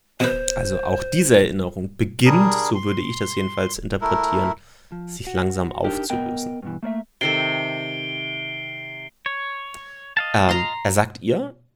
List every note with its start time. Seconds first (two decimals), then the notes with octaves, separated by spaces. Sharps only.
0.20 B2 B4 C5
2.25 G3 D4 G#4 A#4
2.75 C6
4.01 A3 E4 A#4
4.92 F3
5.27 F#4
5.84 D4 D#4 G4 A#4
6.10 B3 A#4 D#5 G5
6.62 G2 B2 E3
6.83 A3 A#3 D5 E5
7.21 C3 D#3 A4 C7 D7 G7
9.26 C#5
10.17 D#5 F5 A5
10.49 A#5 C6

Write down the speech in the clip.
Also auch diese Erinnerung beginnt, so würde ich das jedenfalls interpretieren, sich langsam aufzulösen. Ähm, er sagt ihr,